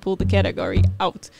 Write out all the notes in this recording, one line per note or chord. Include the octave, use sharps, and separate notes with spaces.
F#2
F#2